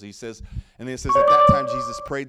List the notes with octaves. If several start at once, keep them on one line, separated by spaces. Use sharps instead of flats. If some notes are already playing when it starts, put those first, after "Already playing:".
C#6
C#5
D5
D6